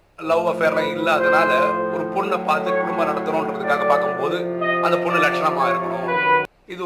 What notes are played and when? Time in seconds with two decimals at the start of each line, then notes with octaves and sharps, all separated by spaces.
0.22 A2 F3
0.71 B4
1.19 C5
2.17 A2 F#3
2.65 C#5
3.63 D5
4.12 C3 F3
4.61 D#5
5.10 D5
5.58 C#5
6.08 F#2 D#3 F#3 B4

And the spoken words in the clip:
லவ் அஃபேர்லாம் இல்லாதனால ஒரு பொண்ணை பார்த்து குடும்பம் நடத்தணுன்றதுக்காக பார்க்கும்போது அந்த பொண்ணு லட்சணமாக இருக்கணும். இது